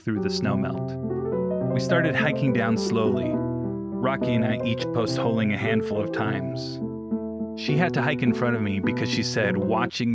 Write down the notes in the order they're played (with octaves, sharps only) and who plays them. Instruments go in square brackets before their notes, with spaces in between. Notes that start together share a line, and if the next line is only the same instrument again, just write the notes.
[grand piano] F#3 G4
C3
C3
A3
F#4
G4
A4
F#3 B4
D#5
C3 D#5
C5
C3 D#5
C5
A3 D#5
C5
G3 B4
A4
G3
F#4
B2 F#4
E4
D#4
B2 E4
G3
G3
B2 D#5
D#5
B2
C5
E3 B4
C5
C3
C5
C3
G4
A3 A4
D#5
E3 C5
G4
A4
C3
E4
C3
A3
A3
A3
B2 F#4
B2
A3 F#4
A3
B2
B2
F#3 B4
C5
A2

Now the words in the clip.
through the snowmelt. We started hiking down slowly, Rocky and I each post holing a handful of times. She had to hike in front of me because she said, watching